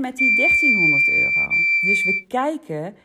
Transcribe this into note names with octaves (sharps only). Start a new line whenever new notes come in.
D7
D7